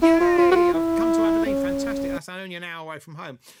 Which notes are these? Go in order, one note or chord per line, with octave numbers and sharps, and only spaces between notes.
E4
F4
F4
F#4
F4
E4
C#4